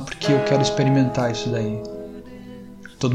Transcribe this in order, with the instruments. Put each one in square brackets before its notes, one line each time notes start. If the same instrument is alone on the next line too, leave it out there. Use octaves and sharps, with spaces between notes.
[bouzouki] E3 G#3 G#4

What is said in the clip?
porque eu quero experimentar isso daí. Todo